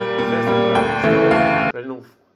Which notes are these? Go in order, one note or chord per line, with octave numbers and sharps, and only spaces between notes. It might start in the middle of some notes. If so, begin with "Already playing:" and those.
Already playing: A#2 G3 A#3 G5
A#2
G3 A#3
D2 G5
C#3 E3 A3
D2 F5